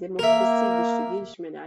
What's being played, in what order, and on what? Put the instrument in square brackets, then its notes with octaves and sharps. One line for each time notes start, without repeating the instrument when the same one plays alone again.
[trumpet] A#3 [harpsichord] A#4 E5